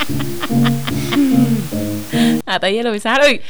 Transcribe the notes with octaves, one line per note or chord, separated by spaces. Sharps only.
C#2
C#3 A#3
C#2
C#3 A#3
G#2
D#3 A#3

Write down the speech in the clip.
អត់អីលោកវិសាដូច